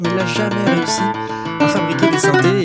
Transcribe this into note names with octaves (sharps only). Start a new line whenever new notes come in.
A#2
A#2
A#2
A#2
E3 C4
B3
A2
A3
A2
A2
A2
E3
A2 D4
E3
C3
E4
E3
F#4
E3 G4
F#4
C3
F4